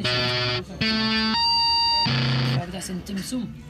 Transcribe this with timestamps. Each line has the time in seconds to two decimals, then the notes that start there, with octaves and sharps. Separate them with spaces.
0.05 F#4 D#5
0.81 A3
1.34 A#5
2.07 C3 A#3